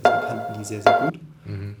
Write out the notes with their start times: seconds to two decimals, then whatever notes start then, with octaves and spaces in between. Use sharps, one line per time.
0.05 F5
0.87 F5